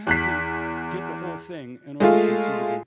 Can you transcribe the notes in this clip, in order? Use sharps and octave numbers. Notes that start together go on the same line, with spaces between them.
E2 F#6 B6
G#3 A3 F4